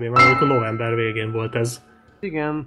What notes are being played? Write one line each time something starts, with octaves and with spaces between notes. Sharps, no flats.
E6 C7